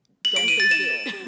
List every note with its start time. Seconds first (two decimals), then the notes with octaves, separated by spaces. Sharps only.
0.25 F#7
0.36 D7
0.48 D#7
0.60 A6
0.71 E7